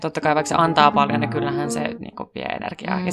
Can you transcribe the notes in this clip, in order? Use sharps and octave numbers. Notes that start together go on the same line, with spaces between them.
D4
G#4
D3
G#4
G#3
G#3
A#2
G#3
F4
F4
A#3
A#3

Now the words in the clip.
totta kai vaikka se antaa paljon, niin kyllähän se niin kuin, vie energiaa Mm, ja